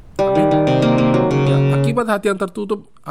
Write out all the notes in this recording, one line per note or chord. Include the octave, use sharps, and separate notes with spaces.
G3
D#3
D#3
C3
A#3
A#3
F#3
C#3
C#3